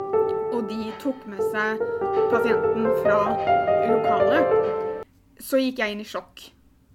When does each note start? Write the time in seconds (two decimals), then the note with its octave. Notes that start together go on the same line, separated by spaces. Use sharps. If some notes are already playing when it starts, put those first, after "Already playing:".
Already playing: G4
0.13 A4
1.39 A4
1.80 A#4
2.01 G4
2.17 A4
2.32 A#4
2.48 A4
2.64 A4
2.85 C5
3.05 D#5
3.26 G5
3.47 F5
3.67 D#5
3.89 A4
4.05 F5
4.20 D5
4.36 C5
4.51 A4